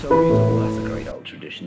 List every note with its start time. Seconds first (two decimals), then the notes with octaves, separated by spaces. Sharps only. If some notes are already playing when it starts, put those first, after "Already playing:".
0.10 E3 B4
0.30 A2
0.48 A2